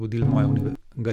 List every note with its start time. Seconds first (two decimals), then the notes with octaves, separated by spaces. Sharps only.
0.22 C#3
0.25 B3
0.28 C#4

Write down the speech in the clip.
vodil mojega